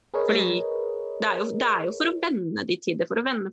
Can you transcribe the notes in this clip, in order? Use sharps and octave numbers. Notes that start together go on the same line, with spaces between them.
G#4 A#4 B4 C#5 D#5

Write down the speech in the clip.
Fordi det, er jo, det er jo for å vende de til det, for å vende